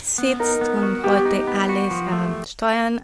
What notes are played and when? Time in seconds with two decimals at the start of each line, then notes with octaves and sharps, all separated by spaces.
0.18 B3
0.40 D#4 A#4
0.61 B3
0.83 F#4
1.04 B3 G4
1.25 D#4
1.47 B3
1.69 F#4
1.91 F3
2.12 A3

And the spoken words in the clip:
sitzt und heute alles ähm, steuern.